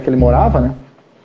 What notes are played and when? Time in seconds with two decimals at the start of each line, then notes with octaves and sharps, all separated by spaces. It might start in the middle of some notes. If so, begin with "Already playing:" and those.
0.19 C#2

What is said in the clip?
que ele morava, né?